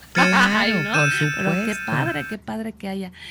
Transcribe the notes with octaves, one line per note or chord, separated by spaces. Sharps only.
F6 G#6 A6 C#7 D#7 E7
E6 G6 D#7 E7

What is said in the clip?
Claro, Ay, ¿no? por Pero qué supuesto. padre, qué padre que haya